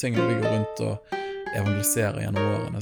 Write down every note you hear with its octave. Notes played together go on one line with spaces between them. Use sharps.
C#4 F4 C5
A4 D#5
G4
G#4
D4
D#4 A#4 C#5